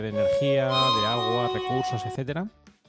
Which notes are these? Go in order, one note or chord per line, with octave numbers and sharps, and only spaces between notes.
C#5
C6 D#6
F#4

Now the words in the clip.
de energía, de agua, recursos, etcétera.